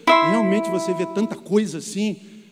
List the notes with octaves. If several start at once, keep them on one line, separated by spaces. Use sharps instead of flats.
E4 E5 C6